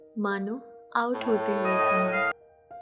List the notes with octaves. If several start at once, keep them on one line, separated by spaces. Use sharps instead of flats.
A2
D#5
F5